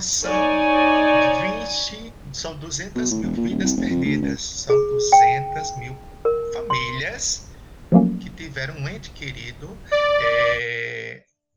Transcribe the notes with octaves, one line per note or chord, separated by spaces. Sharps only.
D#4 C#5 D5 G#5
B2
A2
E1
A#2
D#1
C2
F1
F2
D2
C#2
G#4
G5
A#4
C6
F3 F#3 A3 A#3 C#4
D5